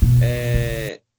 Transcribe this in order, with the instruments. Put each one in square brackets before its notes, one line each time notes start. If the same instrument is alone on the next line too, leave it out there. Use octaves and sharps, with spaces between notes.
[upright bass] B2
C#3